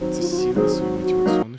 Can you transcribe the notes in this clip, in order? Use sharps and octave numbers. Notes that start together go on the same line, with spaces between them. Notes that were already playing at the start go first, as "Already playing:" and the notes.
Already playing: D#3 F#3 C4
F4
F4
F#4
D#3 F#3 C4 G#4
F#4
F#4
F#3 A#3 D#4